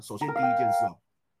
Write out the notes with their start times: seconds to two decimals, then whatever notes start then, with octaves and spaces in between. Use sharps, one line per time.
0.21 A#5
0.28 A#4
0.36 F5
0.43 G5